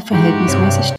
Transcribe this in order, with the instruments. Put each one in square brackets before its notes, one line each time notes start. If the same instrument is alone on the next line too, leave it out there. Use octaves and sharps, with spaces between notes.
[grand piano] G#2 E4 G6 [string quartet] F#4 G4
[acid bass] G2 [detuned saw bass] C3 [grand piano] C#5 G6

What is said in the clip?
verhältnismäßig